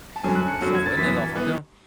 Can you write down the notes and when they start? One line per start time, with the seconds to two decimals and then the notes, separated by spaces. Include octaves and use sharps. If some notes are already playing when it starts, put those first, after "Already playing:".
0.16 A5
0.23 F#2 D3 F#3 C#4 G#5
0.35 F#6
0.48 C#7
0.61 F#2 D3 F#3 C#4
0.75 G#6
0.86 A6
0.97 F#2 E3 B3 B6
1.35 E3 B3